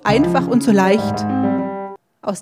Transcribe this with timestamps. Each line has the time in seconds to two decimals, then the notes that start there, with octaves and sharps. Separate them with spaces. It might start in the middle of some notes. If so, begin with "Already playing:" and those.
0.08 C#2
0.23 F3
0.39 C#3
0.53 C#3
0.69 C#3
0.83 G3
0.98 G#2
1.14 G#2
1.29 C4
1.43 G3
1.58 G3